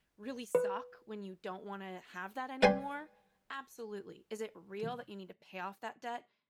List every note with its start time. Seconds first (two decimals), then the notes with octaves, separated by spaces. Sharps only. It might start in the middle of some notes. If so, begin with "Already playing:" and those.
0.55 B4
2.63 B4 D5 G5 G#5 C6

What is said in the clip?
really suck when you don't want to have that anymore? Absolutely. Is it real that you need to pay off that debt?